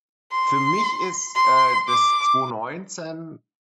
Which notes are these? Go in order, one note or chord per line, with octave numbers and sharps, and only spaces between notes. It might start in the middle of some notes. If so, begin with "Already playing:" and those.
C6
C6
D6